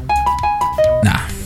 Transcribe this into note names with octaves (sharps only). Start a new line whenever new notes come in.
G#5
B5
G#5
B5
D#5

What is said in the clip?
Nah,